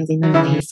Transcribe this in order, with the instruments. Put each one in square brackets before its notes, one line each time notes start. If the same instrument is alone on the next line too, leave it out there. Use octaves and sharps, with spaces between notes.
[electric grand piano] F#3
[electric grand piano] C#3 E3 [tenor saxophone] E4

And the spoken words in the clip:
ez egy nagyon nehéz